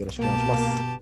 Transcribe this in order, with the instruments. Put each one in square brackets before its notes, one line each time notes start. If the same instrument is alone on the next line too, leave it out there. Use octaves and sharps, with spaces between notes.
[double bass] B2 [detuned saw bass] A#3 [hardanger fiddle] G4 A5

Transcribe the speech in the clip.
よろしくお願いします。